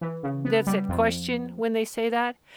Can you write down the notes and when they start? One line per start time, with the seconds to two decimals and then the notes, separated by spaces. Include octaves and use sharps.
0.01 E3
0.23 C#3
0.45 B3
0.67 G3
0.89 F2